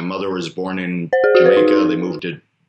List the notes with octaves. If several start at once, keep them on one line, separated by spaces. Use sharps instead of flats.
C5
G#4
F#4
B4
D#4